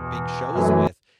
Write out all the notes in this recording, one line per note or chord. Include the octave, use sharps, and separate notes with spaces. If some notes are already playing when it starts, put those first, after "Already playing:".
Already playing: E2 B2
F#2 E3 A3